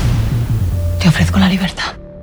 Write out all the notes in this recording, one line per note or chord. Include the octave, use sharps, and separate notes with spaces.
A#2
A2
A#2
A2
F2
F2
F2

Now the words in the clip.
Te ofrezco la libertad.